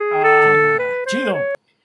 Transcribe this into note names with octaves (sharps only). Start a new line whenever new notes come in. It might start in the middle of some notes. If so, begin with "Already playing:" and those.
Already playing: G#4
A4
B4
C5
C#5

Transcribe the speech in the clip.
Ah. Chido.